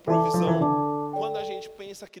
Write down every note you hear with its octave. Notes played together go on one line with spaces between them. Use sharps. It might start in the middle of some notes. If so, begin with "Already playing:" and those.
E3 A4 D5 A5 D6
F3
E3
D3 A4 D5 A5 D6
A4 D5 G5